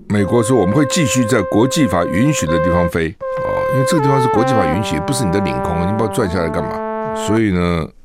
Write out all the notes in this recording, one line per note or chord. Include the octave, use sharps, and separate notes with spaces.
C5
C5
C5
A4
C4
G3
A3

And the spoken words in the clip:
美国说我们会继续在国际法允许的地方飞哦，因为这个地方是国际法允许，不是你的领空，你把我转下来干嘛？所以呢，